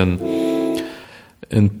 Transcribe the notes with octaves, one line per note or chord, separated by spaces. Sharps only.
D#3 C4 E4 F#4 A4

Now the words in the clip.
en, en